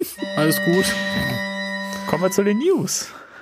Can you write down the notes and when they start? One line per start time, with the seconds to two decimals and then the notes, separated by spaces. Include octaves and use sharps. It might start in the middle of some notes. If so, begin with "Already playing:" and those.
0.18 G3 B5 A#6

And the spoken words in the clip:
Alles gut? Kommen wir zu den News.